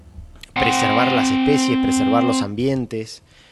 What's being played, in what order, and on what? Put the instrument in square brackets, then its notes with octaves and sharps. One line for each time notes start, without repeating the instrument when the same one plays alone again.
[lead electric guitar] C4 F#5